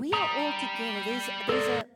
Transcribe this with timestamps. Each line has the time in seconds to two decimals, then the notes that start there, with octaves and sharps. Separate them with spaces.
0.13 G3 A#5 D#6
1.49 G#3 A#3 A4 D5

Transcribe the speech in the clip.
we are all together, there's, there's a,